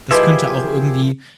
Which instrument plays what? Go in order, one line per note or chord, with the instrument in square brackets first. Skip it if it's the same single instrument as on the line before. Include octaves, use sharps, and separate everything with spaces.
[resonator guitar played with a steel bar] F3 A#3 E4 [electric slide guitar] G4 G#4 E5 [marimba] B4 D#5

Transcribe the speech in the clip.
Das könnte auch irgendwie,